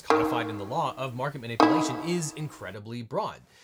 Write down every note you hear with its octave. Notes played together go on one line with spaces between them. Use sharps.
D#3
D#4 E4